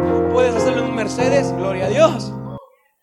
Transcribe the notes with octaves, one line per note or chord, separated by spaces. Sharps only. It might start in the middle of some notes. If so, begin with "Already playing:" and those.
Already playing: F2 D#3 C4 F4
A#4
A#4
C3 D#3 C4 G#4 C5
C2 C3 F3 A#4
C2 C3 G#3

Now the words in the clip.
Puedes hacerlo en un Mercedes, gloria a Dios.